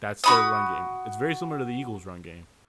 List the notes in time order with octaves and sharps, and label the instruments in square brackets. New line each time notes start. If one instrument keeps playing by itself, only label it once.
[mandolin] F#4 B5 D#6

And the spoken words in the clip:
That's their run game. It's very similar to the Eagles' run game.